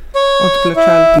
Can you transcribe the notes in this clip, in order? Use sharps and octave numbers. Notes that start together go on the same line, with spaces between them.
C#5
E4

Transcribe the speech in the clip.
odplačali. To.